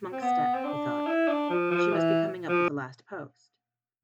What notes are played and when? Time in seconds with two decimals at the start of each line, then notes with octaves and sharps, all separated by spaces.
0.13 C4
0.22 B3
0.54 C4
0.65 D4
1.07 E4
1.28 D4
1.50 F3
1.71 F3
1.92 E3
2.49 F3